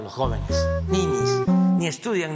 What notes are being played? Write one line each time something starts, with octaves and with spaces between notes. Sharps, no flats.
G1
E2 C#5
G4
B2
F#3 C4